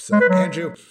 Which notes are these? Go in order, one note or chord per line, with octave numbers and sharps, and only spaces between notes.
G#3
B4
F#3